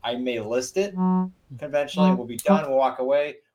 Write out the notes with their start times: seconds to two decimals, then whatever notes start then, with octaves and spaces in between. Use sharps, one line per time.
0.91 F#3
1.96 F#3
2.49 G3